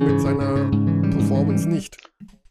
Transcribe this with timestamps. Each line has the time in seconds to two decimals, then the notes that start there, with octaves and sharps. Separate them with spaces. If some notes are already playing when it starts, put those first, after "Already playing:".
Already playing: C#3 E3
0.09 G#2
0.25 G#2
0.40 G#2
0.55 G#2
0.72 G#2
0.87 E3
1.03 G3
1.19 G#2
1.35 E3
1.50 G3